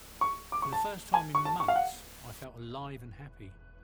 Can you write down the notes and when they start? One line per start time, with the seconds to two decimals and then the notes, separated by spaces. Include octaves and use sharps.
0.21 C#6
0.52 D6
0.62 C#6
0.73 A5
1.14 G#5
1.35 C#6
1.45 A5
1.60 C#6
1.68 F5
1.76 F#5